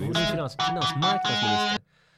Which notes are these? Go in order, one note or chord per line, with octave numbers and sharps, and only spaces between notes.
G#3 E5
E3 F#5
E3
E3 F#5
G#3
G#5
F#5